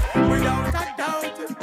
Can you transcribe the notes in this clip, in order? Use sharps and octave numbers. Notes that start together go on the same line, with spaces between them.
C3 E3 G3 C4 E4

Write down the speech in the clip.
without a doubt.